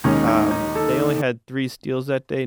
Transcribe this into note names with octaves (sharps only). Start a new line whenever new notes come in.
D#2 D#3 G#3 C#4 D#4
D#4
D#4
A4